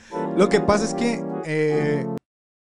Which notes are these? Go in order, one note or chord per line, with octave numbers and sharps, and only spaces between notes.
E3 G3 A#3 C#4 F4 A4 B4
F#4 G#4
F4 G4
F#4 G#4
C#3 F3 A3 F#4 G#4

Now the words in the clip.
Lo que pasa es que, eh,